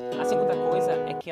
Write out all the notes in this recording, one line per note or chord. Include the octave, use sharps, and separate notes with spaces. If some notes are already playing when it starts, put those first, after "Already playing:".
Already playing: B2
G#3 B3 D4
D#3
G#3 B3
D#3
G#3 B3